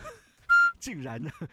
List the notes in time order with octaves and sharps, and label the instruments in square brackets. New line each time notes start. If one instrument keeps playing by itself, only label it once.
[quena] F6